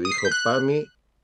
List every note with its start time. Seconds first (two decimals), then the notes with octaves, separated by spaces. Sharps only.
0.05 D#6
0.12 C7
0.18 B6
0.25 G6
0.31 F#6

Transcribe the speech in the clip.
dijo PAMI,